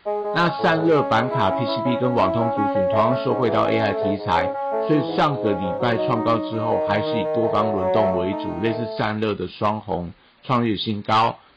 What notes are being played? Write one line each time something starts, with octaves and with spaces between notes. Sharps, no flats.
G#3
G#3
C#4
A2
G#3
C#4
G#3
E4
C#4
E4
C#4
C#4
E4
C#4
C#4
C#4
A3
C#4
G#2
E3
C#4
A3
G#2
G#2
C#4
C#4
A3
E3
G#2
G#2
C#4
G#2
F#3
D#4
D#4
F#3
D#4
D#3
D#3
D#4
D#3
A3
F#3
F#3
A3
A3
D#4
D#3
A3